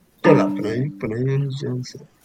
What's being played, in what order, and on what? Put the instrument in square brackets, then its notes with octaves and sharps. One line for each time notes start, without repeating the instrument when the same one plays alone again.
[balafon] G3 D4 C#5 A#5 B5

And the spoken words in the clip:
对了，本来本来应该是这样子。